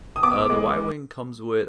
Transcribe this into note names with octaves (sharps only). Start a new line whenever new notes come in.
D#6
B3 D6
G#3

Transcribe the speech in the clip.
Uh, the Y wing comes with.